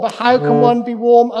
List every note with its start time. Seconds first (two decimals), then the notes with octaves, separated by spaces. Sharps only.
0.22 B3
0.28 A#2
0.35 D3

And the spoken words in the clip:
But how can one be warm?